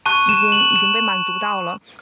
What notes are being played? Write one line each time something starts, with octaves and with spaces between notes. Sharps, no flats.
A5 C#6 F#6 D#7
E7
F#7
E7